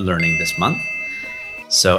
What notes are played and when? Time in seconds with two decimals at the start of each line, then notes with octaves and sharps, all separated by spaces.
0.20 C7 E7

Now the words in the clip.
learning this month. So,